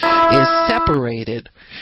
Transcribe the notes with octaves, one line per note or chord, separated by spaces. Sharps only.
E4 E6